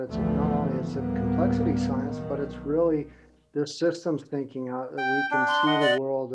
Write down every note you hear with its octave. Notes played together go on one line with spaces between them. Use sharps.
A1 D2 E3 F3 A3 B3
D2 A2 G3 A#3 B3
B1 D#3
G5
D4
C6
D#5 F#5
D5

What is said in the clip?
it's not only is it complexity science, but it's really this systems thinking out that we can see the world